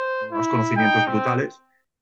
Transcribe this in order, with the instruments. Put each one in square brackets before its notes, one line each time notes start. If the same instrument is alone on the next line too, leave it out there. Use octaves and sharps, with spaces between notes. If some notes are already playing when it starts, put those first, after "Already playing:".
Already playing: [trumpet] C5
E4
[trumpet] D#4 [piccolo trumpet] G5
[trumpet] C4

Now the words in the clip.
unos conocimientos brutales.